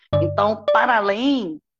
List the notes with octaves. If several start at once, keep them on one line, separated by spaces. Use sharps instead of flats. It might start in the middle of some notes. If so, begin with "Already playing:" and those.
G2 D3 D5
D5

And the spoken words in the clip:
Então, para além